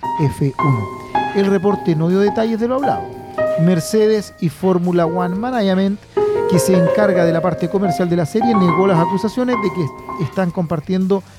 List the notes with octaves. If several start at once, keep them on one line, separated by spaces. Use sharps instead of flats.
A#5
C6
G#5
G#5
G#5
G5
D#5
A#4
G#4
A#4
C5
C#5
C5
C#5
D#5
F5
G5
C#6
C6
A#5
C6
C6